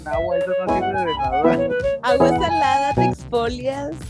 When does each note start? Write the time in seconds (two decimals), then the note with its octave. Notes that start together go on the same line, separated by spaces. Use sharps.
0.11 E5
0.30 C#5
0.49 C#5
0.67 G#3 B3 E4 C#5 G#5
0.81 F#5
0.94 G#5
1.06 B5
1.18 G#5
1.31 F#5
1.44 E3 B3 E4 E5
1.57 C#5
1.69 B4
1.83 C#5
2.08 C#5
2.20 E3 B3 E4 G#4 C#5
2.30 F#5
2.39 B5
2.49 G#5
2.97 B2 F#3 G#5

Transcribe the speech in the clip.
con agua, eso no sirve de nada. Agua salada, te exfolias.